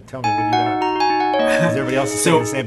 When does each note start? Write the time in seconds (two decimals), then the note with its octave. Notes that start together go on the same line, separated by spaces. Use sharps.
0.24 D#4 G#5
0.38 D#4
0.52 F#4 F#5
0.66 D#4
0.81 F#4 A#5
0.96 F#4 G#5
1.10 D#4
1.20 D#4 F#5
1.34 C#5
1.39 A#3 D#5
1.54 D#4
1.68 D#4
1.82 D#4
1.96 G#4
2.11 G#4
2.25 G#4
2.40 D#4